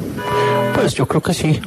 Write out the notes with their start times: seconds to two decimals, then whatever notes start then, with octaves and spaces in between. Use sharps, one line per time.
0.17 B2 D#3 G#3 G#4 B4 D5